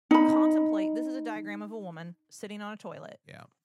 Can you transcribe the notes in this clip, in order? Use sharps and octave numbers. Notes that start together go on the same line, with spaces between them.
D#4 B5